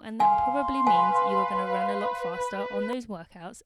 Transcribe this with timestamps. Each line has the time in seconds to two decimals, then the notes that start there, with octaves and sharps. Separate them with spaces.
0.20 F5 G#5 C6
0.87 B4 G#5